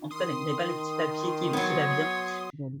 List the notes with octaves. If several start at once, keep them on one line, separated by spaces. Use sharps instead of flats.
D#3 C6 D#6
F#3 B3 C#5